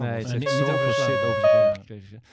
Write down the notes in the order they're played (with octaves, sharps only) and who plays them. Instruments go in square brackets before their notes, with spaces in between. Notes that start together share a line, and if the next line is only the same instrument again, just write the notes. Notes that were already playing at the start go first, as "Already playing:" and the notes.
[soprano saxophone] C#5
[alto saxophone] D#5